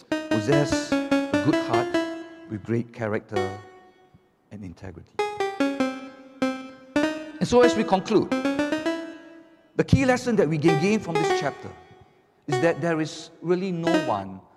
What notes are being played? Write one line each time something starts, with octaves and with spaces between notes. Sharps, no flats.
D#4
D#4
E4
D4
C#4
C#4
D4
E4
F4
E4
F#4
G#4
G4
C#4
C4
C4
D4
D#4
E4
C4
C#4
D4
D#4
E4
G4
G#4
G4
F#4
F#4
E4
D#4